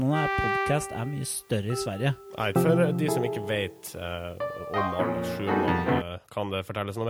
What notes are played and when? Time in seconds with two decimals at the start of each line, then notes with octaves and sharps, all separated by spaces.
0.13 G4
1.70 G4 E6
2.56 C3 F3 G4 E6
3.08 E4 G#4 A4
4.40 D5
4.74 D#5 F5 G5 C6 C#6
4.99 F2 A#2 C#4
5.47 G3 A#3 D#4 F#4 G#4 A4
5.68 F2
5.86 D2 G2 D3 A3 B3 C4